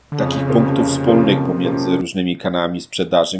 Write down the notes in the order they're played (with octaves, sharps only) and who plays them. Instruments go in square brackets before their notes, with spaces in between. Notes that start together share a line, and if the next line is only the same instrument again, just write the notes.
[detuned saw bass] D3
[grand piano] F2 [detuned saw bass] C#3
[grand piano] C3 F3 A#3 C#4
F2
C3 F3 A#3 C#4
F2
C3 F3 A#3 C#4